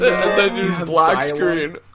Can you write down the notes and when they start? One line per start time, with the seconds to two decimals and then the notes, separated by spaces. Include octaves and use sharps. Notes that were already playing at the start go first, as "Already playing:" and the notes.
0.07 D#5 F#5 C6 D6 F6
0.24 G#4 C5 D5 D#5 A5
0.45 A#3
0.66 C#6 G6